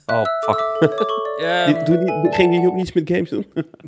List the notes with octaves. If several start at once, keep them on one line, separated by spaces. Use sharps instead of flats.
E5 F#6
E5 E6
A4 D6
E6
E5 D6
A4
C#5
D6
A4 C#6
D5
D5
E5
E5
B4
A4 G#5
D5
A5
F#5
F#5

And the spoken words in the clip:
Oh, fuck. ehm, Die- ging die ook niets met games doen?